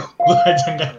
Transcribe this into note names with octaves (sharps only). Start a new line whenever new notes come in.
F5